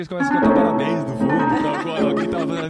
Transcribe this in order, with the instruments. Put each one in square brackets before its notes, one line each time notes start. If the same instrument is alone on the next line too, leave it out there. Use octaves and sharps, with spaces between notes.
[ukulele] C#4
D4
[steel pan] A3 C4 E4 A4 C#5 [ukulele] D#4
[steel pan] A3 C4 E4 A4 C#5 [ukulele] D#4
[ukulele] D4
D#4
[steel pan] A3 C#4 F4 G#4 C#5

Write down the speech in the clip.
eles começam a cantar parabéns no fundo, pra alguém tava fazendo